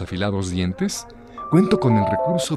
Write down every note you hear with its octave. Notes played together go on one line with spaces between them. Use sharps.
D6
F#4
D5
A5
E5
C5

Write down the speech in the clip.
afilados dientes, cuento con el recurso